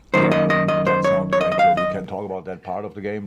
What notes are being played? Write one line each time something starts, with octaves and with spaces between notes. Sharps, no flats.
F#2 D#3 A#3 C5
D#5
D#5
D#5
C5
C#5
C#5
D#5
D#5
F5
D#5